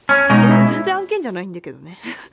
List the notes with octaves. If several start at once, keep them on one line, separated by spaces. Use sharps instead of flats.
C#4
B2 G#3 C#4 D#4
D#4
E4